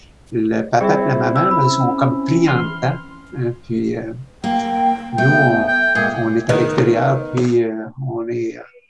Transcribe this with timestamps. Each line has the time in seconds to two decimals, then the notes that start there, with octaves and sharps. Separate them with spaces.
0.81 G3 C4 E4 G#4 E5
1.36 B3 E6
1.51 C#4 B5
2.48 E3 C6 F6
4.44 A#3 G5
5.18 A3 B3 G5
5.68 G5
5.95 A#2 G#3 G#4
6.49 D#3 B3